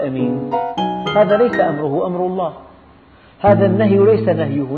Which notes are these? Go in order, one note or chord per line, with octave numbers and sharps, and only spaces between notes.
C#3 B3 D4
B4 F5 F#5 A#5
B1 G#5 G7
D#1 G#4 D#6 F6 C7 G7
G5 E6 G6
C2 C3 A#6
A2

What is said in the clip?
أمين. هذا ليس أمره أمر الله. هذا النهي ليس نهيه